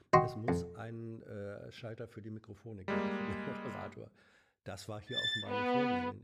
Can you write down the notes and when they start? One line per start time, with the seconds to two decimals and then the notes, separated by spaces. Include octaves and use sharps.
0.13 F#4 D#5 G5 C6 C#6
0.48 F2
2.88 G3 G#3 A#3
5.12 A6
5.48 B3